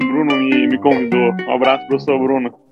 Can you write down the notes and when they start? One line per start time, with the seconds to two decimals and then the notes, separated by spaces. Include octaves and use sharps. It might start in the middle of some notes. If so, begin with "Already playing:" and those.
0.01 C4
0.30 D5
0.52 D4
0.70 G2
0.91 A#4
1.12 F#3
1.39 F#4
1.64 F#5
1.91 C#2
2.08 B1